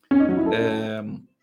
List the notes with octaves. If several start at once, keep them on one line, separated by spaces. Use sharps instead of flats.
C#4
D#4
F#3
E4
A4